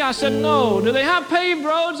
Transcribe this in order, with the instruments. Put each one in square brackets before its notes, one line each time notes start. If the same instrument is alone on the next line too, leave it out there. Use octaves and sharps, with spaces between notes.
[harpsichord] A2 G5 [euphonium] A4